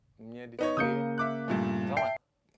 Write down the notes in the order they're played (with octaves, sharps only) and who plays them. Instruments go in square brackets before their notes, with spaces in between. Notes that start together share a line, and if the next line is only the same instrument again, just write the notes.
[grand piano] B3 D#4 C#5
[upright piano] C#3 A#3 [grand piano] D#6 G6 C#7
[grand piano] E5 D6 F#6
G2 A#2 A3
[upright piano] E5 A5 [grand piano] G5 C7